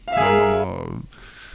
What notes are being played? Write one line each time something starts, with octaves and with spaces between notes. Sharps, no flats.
G#4 A#4 E5 F5